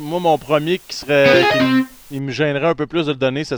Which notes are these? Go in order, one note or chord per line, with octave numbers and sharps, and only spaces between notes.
B3
F4
G#4
D#5
C4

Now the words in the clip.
Moi, mon premier qui serait qui me gênerait un peu plus de le donner, ce